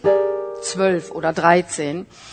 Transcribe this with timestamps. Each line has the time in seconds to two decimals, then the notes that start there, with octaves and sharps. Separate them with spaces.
0.04 G4 G#4 A#4 D5 G#5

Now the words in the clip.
zwölf oder dreizehn,